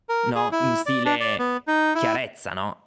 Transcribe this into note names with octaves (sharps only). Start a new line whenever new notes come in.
A#4
G#4
E4
D5
D4
D5
B3
D#4
E4